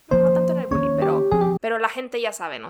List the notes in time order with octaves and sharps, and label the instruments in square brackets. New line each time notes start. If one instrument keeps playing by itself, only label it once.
[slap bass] F3 A#3 C#4 [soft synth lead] C5
[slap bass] D#3 A#3 C#4 [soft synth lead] C#5
[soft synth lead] G4
[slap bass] F3 C4 [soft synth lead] G#4
[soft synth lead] G4